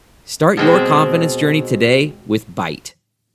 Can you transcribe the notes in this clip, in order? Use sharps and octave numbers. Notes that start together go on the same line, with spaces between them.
B2 G#3 C4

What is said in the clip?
Start your confidence journey today with Byte.